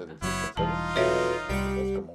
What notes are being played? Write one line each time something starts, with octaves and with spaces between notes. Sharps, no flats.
F#1 F#3 B3 E4 C#5
E1 E3 G3 D#4 F4 A5
F2 B2 B4 C#5 E5
C2 G3 F#5